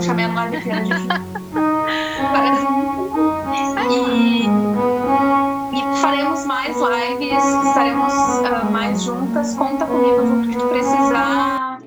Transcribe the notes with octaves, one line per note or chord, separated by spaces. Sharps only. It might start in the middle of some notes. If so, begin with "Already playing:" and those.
Already playing: F3
F#3
D#4
C#4
D#4
C#4
B3
A#3
G#3
B3
C#4
C#4
B3
C#4
C#4
C#4
B3
G#3
F#3
A#3
C#4
B3
A#3
B3
C#4
C#4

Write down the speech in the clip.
chamei a live inteira de Ju. Parazinho. E, e faremos mais lives, estaremos ah, mais juntas. Conta comigo, Ju, porque tu precisar.